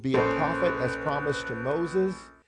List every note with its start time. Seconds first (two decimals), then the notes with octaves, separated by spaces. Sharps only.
0.14 A#1 A#3 C#4 A4 B4 C5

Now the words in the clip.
be a prophet as promised to Moses.